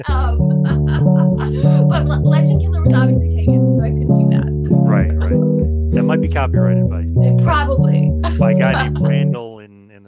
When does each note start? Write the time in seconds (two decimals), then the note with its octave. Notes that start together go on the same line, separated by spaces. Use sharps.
0.08 D2
0.39 D3 F#3
0.70 D2
1.00 D3
1.06 F#3
1.32 D2
1.63 D3 F#3
1.94 D2
2.25 D3 F#3
2.54 E2
2.85 B2 G3 C4
3.16 E2
3.47 B2 G3 C4
3.77 D2
4.09 C#3 F3 G#3
4.39 D2
4.70 C#3 F3 G#3
5.00 D#2
5.31 D#3 G3 B3
5.62 D#2
5.92 D#3 G3 B3
6.23 E2
6.54 B2 F#3
6.84 E2
7.16 B2 F#3
7.47 D#2
7.78 D3 F#3
8.08 D#2
8.39 D3 F#3
8.69 D2
9.00 D3 F#3